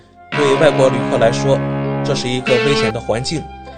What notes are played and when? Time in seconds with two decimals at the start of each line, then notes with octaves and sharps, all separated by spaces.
0.33 C#2
2.48 A3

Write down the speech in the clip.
对外国旅客来说，这是一个危险的环境。